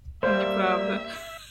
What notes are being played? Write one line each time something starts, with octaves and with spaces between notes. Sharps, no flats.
G3 A#3 C5 E5